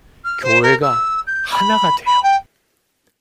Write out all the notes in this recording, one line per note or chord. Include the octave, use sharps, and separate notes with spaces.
F6
C5
A#4
E6
G6
B5
B5
G5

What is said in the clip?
교회가 하나가 돼요.